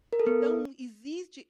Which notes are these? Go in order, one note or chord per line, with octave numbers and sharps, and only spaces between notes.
A#4
A4
B3